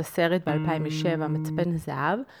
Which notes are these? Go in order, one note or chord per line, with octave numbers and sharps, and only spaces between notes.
D#3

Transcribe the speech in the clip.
הסרט ב-2007, מצפן הזהב,